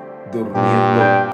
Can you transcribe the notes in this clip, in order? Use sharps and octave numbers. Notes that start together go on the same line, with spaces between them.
G2 A#2 G4
D4 G5